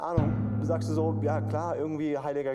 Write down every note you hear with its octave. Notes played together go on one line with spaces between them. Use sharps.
G#2 G3 B3